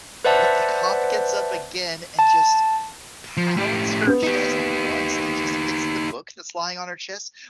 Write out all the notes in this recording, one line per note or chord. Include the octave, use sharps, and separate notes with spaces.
B4 C5 D5 E5 F#5 A5
A5
F3
A2 G4
B3
D#4 G4